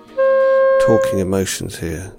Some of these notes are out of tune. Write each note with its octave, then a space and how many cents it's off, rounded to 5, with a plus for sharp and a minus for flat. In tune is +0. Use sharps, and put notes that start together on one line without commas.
C5 +35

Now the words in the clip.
talking emotions here.